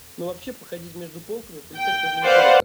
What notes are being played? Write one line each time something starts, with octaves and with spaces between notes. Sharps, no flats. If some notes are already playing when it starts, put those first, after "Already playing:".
G5
B4 C5 D5 F5 F#5